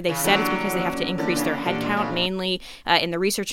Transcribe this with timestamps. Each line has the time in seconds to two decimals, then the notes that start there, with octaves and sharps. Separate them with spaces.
0.09 C#3 E3
0.24 D3 F#3 A#3 E4 G4
0.71 E3 A#3 C#4
1.18 D3 E3 A#3 C#4
1.36 C#3
1.42 D3
1.66 A#2 D3 A#3 D4 G4 A#4
1.81 B2
1.97 C#3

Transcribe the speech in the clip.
They said it's because they have to increase their headcount, mainly uh, in the research